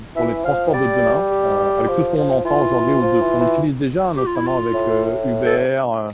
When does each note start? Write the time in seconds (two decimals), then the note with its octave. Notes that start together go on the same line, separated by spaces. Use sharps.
0.16 E3 E5
0.45 F3 F5
0.73 G3 D5
1.31 G4
1.88 F3
2.16 F3
2.45 E3 F4
3.02 F3
3.22 E3
3.40 E3
4.17 G4
4.27 F4
4.36 E4
4.47 F4
4.74 A2
5.46 A4